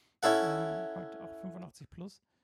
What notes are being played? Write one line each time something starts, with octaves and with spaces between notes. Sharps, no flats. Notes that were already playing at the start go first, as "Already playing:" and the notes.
C#4 E4 A4 F#5